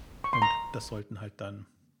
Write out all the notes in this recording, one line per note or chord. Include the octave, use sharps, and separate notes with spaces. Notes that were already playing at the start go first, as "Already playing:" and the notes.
C#6
C6
A#5